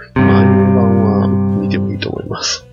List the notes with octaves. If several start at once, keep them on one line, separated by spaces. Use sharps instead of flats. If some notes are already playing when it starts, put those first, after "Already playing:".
G2 C3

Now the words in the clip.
まあ、アニメ版は見てもいいと思います。